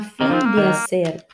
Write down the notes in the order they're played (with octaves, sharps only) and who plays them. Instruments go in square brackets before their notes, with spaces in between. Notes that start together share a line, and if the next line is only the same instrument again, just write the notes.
[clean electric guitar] D#3 [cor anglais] A#3
[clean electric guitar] F3 [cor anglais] C4
[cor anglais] A#3
[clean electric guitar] D#3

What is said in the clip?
fin de hacer